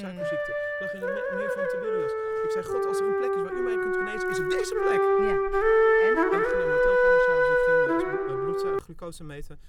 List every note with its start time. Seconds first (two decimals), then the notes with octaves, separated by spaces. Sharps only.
0.17 D5
1.01 B4
1.08 C#5
1.17 B4
1.25 C#5
1.33 B4
1.41 C#5
1.49 B4
1.56 C#5
1.65 B4
1.84 A4
2.68 G4
3.47 G4
3.51 F#4
4.74 A4
4.78 G4
5.52 G4
5.61 A4
6.16 E4
6.23 F#4
6.31 G4
6.38 A4
6.45 B4
7.88 E4
8.00 F#4
8.13 G4